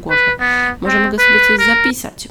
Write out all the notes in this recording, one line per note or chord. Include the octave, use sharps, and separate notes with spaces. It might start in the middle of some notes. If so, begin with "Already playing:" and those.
B4
B3
C4
B4
A#4